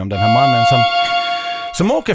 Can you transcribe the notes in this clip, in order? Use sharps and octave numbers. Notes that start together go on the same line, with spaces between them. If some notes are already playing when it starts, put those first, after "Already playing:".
F5 C#6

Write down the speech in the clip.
om den här mannen som, som åker